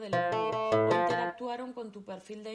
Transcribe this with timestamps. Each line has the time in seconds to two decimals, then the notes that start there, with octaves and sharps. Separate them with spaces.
0.13 F3
0.32 A3
0.52 A3
0.72 A2
0.91 F3
1.10 F3